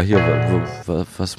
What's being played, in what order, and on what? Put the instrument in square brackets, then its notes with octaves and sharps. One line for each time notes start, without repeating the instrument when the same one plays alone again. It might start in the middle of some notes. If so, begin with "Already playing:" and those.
[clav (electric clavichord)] D2 F#3 G#4 [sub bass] A#2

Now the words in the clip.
hier, was